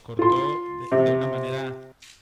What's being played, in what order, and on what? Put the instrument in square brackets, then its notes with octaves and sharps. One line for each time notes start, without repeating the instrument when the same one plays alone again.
[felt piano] F4 C6
[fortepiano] C3